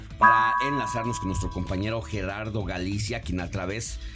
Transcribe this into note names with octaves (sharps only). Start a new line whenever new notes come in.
B5 C#6 D#6 G6 G#6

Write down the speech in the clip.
para enlazarnos con nuestro compañero Gerardo Galicia, quien a través